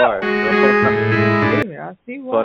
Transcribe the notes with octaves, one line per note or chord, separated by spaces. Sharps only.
G#3 F#4
G#3 G#4
A2
G#3 E4
A2 D4